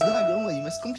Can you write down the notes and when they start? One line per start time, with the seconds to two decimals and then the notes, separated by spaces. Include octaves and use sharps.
0.01 E5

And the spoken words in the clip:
dragão aí. Mas como que